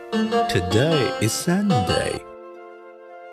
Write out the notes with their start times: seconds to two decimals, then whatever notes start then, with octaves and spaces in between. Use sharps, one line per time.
0.13 A3
0.32 A#3
0.71 C#4
0.92 C4
1.70 B3
1.89 C4